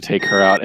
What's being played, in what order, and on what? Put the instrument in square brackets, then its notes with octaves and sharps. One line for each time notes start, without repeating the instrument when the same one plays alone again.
[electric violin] A#6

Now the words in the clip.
take her out,